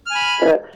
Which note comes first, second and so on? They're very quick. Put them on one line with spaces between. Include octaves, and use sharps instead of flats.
F6 G#5 B5